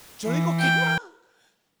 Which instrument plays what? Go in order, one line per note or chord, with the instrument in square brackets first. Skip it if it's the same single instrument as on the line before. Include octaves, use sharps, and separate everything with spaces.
[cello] E3
[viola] G5